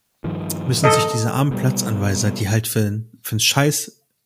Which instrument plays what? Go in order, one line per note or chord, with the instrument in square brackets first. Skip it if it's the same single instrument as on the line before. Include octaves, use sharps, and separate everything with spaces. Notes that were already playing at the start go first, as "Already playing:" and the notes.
[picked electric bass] G2 D#3 F3
[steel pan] A4 D#5
[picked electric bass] B2 G3